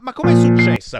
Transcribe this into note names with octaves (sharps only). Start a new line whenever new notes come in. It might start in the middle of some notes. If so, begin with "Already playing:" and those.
A#2 F3
C7